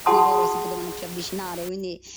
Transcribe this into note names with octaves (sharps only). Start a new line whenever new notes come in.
F#4 G#4 F#5 A5 C6 D#6